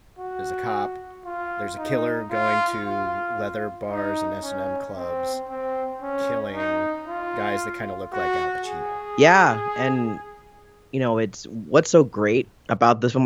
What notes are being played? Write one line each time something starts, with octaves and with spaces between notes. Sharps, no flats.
F#4
F4
D#4
F4
F4
D#4
C#4
C4
C4
C#4
D#4
F4
F#4
G#4